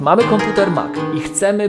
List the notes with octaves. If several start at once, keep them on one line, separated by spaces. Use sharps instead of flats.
C3 D#3 G#3 B3 C5 D5
G#4 A#4
D4 E4
D#3 G#3 B3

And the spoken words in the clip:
mamy komputer Mac i chcemy